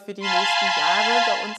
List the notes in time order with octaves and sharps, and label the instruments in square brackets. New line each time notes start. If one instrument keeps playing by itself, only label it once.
[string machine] F5 G#5 A5 B5 C6